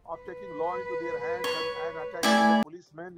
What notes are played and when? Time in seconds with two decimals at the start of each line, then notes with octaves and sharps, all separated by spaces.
0.17 B4
1.44 C#5
2.23 A3 E4 D5 G#5